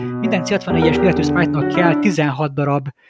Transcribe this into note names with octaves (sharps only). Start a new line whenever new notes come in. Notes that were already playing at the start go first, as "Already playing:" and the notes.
Already playing: B2
F#3
E2 G4
A#4
G4
D3
F#3 F#4
E4
D4